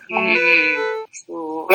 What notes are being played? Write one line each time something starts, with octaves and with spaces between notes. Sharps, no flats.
A3
B4
B4
A4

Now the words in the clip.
うん。そうこ。